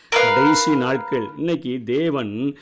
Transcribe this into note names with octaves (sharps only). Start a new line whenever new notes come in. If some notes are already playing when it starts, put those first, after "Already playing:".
A#4 B4 F5